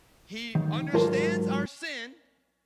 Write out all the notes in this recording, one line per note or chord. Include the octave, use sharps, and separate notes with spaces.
D#3
G#2 F#3 F4 A#4 A5 C6